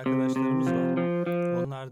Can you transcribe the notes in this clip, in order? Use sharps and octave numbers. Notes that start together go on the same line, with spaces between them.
C3
C3
F3
F3
F3